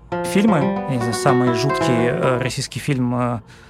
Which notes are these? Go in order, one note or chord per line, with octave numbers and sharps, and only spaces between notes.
F3
F3
G3
B3
F#4
F#4
F#4
E4
C5
E3
F#4
E4